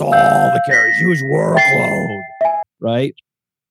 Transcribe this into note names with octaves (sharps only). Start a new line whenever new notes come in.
F5 E6 G6
A#6 B6
E5 G5 A6 C7
E5 G#5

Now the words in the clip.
all the carries, huge workload, right?